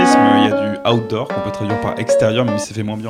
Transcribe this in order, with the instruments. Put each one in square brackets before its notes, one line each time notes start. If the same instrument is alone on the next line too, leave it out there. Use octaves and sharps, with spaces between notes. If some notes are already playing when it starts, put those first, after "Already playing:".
Already playing: [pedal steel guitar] B3 C#4
[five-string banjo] D#4
C#4
A4
G3
A#3
C#5
D4